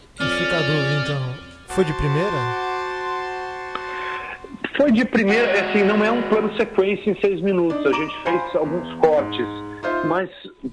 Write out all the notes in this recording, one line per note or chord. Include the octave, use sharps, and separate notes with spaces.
F2 C#4 D5 F6
F#4 C5 F#5 A5 C6 D6
G#3 F#4
D4 D#4
A#5 D6 D7 E7
C5 F5 G#5 B5 C6
E2
G#2
D#4 F4 C5 E5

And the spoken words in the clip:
E fica a dúvida, então, foi de primeira? Foi de primeira, é assim, não é um plano sequência em seis minutos. A gente fez alguns cortes, mas